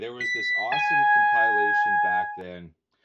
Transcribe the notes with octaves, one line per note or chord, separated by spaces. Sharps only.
B6
G#5